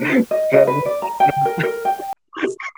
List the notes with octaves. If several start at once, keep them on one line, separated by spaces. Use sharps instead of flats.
D#5
D#5
B4
D5
A#5
G5
A#4
A#4
G5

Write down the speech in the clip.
realmente,